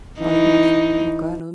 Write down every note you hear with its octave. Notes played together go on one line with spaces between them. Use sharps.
E3 D#4